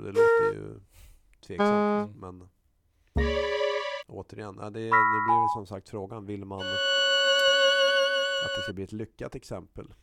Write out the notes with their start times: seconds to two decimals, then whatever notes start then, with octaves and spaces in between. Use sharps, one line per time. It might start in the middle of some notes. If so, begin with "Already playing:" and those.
0.16 A#4
1.59 G#3
3.16 C#2 A#3 G#4 C#5 D5 B5 A#6
4.92 B5 C#6 E6 F6 A#6 B6
5.28 G#5 B5
6.64 C#5 F#6